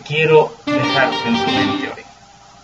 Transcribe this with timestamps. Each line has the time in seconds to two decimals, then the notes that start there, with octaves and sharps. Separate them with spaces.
0.67 D4
0.84 A#4
0.89 G4
1.12 A#4
1.35 G4
1.48 C4
1.57 D4